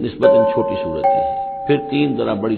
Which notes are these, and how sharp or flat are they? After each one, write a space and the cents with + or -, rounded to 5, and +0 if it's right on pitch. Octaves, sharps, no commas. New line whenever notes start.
C#5 +0 A5 +0 C6 +0
C#5 +0 G5 +0